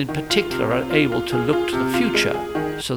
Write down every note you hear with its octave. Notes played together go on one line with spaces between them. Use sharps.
D#3
F4
C3
F4
F4
F4
G#4
F4
C3
F4
G#3
G#4
D#3